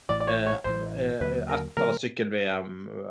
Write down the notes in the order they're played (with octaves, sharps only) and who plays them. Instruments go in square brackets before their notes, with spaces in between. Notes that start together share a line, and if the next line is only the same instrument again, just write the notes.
[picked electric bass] A1 A2 E3 [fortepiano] D5
[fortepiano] D5
C#5
C#5
[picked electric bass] A1 A2 E3 [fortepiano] C5
[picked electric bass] D#2 D3 F#3 A#3 [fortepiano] B4
[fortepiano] A#4
[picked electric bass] D3 F#3 A#3 [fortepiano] A#4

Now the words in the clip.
eh, eh, etter sykkel-VM,